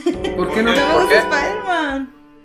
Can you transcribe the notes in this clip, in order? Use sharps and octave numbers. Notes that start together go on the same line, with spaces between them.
G#2 F#3
B4 G5